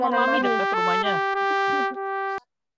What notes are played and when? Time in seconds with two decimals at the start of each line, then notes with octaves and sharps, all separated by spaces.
0.13 C5
0.43 G4
0.74 A4
1.04 G4
1.35 G4
1.96 G4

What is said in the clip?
langganan mami mami. dekat rumahnya.